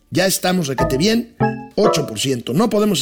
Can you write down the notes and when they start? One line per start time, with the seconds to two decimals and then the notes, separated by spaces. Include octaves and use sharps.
0.78 G#1 E3 E4 D#5 A5
1.40 C3 A3 G#5 E7
1.84 F4 B4 C#5 D5 E5